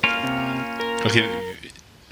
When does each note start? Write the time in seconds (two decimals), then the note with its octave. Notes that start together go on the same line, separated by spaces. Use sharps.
0.04 A#3 C#4 F4
0.24 C3
0.80 A#4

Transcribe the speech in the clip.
Okay,